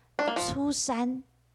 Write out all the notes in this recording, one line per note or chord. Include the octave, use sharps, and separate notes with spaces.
D4
A#3
F3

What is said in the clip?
出山，